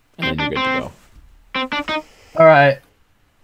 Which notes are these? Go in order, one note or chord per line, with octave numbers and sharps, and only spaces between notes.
C4
D4
C4
C4
D4
D#4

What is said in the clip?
and then you're good to go. All right.